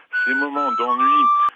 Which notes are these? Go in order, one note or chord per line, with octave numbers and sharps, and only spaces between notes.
F#6
E6
C#6
D6